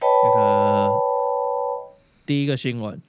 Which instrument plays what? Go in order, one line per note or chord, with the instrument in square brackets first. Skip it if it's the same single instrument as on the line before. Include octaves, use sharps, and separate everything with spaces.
[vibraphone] B4 C#5 D#5 G5 A5 B5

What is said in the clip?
那个第一个新闻。